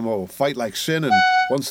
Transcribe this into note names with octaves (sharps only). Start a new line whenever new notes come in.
F#5